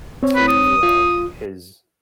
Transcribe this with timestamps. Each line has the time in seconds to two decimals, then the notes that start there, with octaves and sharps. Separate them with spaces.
0.23 C4 C#5
0.36 B4
0.48 D#6
0.83 F4